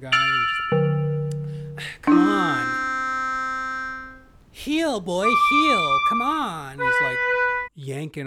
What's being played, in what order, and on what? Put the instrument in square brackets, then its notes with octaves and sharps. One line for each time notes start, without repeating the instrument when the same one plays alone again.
[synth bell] E6 F6 A6 D7 F7 F#7
D3
[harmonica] C4 [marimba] D4 E4
[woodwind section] D6
B4